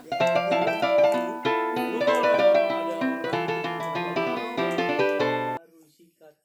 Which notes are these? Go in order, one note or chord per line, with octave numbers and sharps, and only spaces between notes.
F5
F3 C5 E5
D5 F5
E4 F5 A5
F5
E5 G5
E4 D5 F5
G5
F5 A5
B3
E4 F4 A4
B3
D5
E4 A4 C5
B4 D5
G5
G3 D5 F5
E5 G5
E4
C4
B4
E3 F4 A4
F4 A4
E3 F4
E4
F3 F4
E4 G4
B3
F4
F3 E4 G4
F4 A4
D4
G4 B4
B2 A4 C5